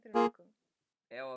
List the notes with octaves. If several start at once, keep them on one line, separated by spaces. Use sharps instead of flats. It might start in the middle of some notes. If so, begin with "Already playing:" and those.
A#3 F4 G#4